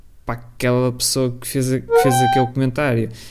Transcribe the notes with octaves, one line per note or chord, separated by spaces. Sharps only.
A#4
F#5
C5
G5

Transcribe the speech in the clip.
para aquela pessoa que fez, que fez aquele comentário,